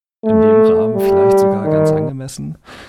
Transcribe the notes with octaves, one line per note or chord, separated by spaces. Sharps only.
A3
G3
D#3